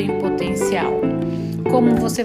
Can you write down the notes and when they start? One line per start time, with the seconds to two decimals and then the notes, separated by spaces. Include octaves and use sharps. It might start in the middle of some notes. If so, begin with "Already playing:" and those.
Already playing: G2 D3
0.09 F#4 A4
0.24 F#4 A4
0.40 G2 D3 A4 C5
0.61 G4 B4
0.82 F#4 A4
1.02 A2 E3 C4 E4
1.65 A2 E3 F#4 A4
1.86 D4 F#4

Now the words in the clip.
em potencial, como você